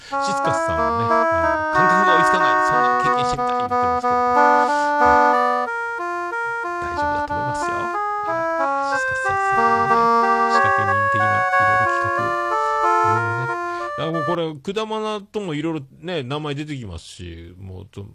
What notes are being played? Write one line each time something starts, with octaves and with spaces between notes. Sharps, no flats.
C#4
E4
A#3
E4
D#4
F#4
D#4
F#4
B3
B3
B3
B3
B3
D4
D4
B3
D5
A#4
F4
A#4
F4
D4
D4
F4
G#4
E4
C#4
C5
G4
A#3
A#3
G4
C#5
C#5
F#5
C#5
F4
D5
A4
F4
A#4
F4
D5
D5